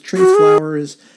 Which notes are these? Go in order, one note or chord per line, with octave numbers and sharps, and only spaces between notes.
F#4
G#4